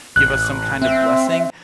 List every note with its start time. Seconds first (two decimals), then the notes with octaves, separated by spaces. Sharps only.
0.16 A1 F#6
0.81 C4 E5